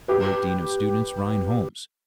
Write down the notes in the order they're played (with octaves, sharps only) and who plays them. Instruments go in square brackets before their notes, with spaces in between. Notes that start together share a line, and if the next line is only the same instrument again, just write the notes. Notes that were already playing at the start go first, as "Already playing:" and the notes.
[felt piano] G4 B4